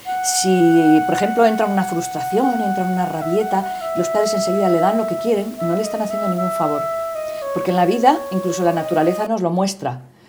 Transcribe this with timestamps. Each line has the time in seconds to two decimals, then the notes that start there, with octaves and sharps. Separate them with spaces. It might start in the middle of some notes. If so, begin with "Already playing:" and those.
0.06 F#5
2.42 F#5
3.22 E5
3.41 F#5
3.61 F#5
3.81 E5
5.58 E5
5.84 D#5
6.10 E5
6.36 E5
7.15 D#5
7.42 C#5
7.69 C#5
8.74 D#5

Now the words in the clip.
Si, por ejemplo, entra una frustración, entra una rabieta, y los padres enseguida le dan lo que quieren, no le están haciendo ningún favor. Porque en la vida, incluso la naturaleza nos lo muestra.